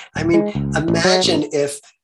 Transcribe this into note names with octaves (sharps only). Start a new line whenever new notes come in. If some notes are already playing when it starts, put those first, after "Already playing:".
D#1
G#3
C#2
A1
F#3
A1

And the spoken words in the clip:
I mean imagine if